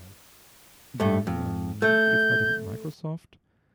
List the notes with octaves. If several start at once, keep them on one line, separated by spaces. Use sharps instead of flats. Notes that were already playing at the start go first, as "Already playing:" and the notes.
G2 A3
F2
A3 G6